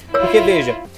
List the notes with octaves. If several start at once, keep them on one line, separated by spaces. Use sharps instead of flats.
E4 F4 C#5 E6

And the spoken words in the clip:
Porque, veja,